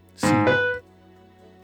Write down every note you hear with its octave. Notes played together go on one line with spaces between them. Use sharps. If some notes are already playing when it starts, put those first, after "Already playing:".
G#2
B4